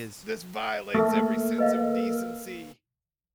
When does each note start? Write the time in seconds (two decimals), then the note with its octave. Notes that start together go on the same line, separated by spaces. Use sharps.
0.95 A3 A#3 A4 A#4
1.58 B4 D#5 F5